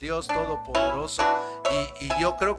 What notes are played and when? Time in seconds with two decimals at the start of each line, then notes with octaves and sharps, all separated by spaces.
0.29 D4
0.75 C#4 E4
1.19 E3 B3 D4 F#4
1.65 C#5 E5
2.10 E5 G#5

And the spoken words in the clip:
Dios Todopoderoso. Y, y yo creo